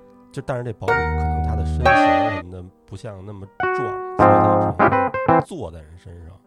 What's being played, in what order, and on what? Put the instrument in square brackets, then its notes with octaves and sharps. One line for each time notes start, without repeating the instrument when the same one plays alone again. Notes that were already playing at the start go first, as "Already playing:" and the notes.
[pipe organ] D#2 [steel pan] A#4 [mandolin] F#5
[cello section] D4 D#5 [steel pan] C#5 [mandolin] G5 E6 G6
[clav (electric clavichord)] F#4 F#5
G#2 F3 C4
G#3 C4 C#4 E4 F4 G4
C4 B4
C5
E3 C4 C5